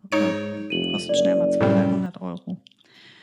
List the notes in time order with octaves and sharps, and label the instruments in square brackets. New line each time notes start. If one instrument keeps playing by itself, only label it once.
[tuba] G#2 [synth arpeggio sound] D#4 C#5 D7
[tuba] F1 [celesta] D#7 F#7
[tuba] F#1 [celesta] D5
[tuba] F#2 [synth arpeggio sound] A2 C3 G3